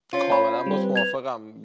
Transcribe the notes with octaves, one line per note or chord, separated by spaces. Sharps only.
C#4 F4 C5
C#5 B5
G3 C4
B4
G#6 F7